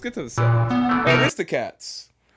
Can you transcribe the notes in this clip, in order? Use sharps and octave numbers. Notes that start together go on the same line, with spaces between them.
A#2 E3
B3
E3 A3
C3 D#4 A4 A#4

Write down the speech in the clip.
get to the 70s. Uh, Aristocats.